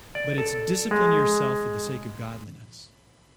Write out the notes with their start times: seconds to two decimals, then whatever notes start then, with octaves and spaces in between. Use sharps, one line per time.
0.15 D5
0.38 A4
0.91 G#3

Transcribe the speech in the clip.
but it's discipline yourself for the sake of godliness.